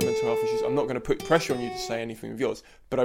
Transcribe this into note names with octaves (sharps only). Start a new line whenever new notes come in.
A4
G4
F#4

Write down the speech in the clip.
mental health issues. I'm not going to put pressure on you to say anything of yours, but I